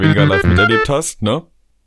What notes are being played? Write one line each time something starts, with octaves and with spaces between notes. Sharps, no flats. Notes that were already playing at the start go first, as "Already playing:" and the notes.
D#3
D3
G4
F2
F5
A4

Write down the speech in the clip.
weniger live miterlebt hast, ne?